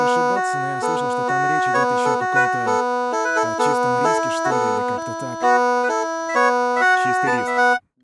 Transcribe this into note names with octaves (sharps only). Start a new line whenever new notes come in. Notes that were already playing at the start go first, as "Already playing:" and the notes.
Already playing: B3
F#4
B3 A4
F#4
B3 C#5
A4
F#4
B4
B3 A4
E4 A4
B4
A4
B3 A4
E4 A4
F#4
B3 A4
E4
B3 F#4
B4
E4 A4
E5
B3 C#5
E5
F#4 F#5
B3 A5
F#5
E5
F#5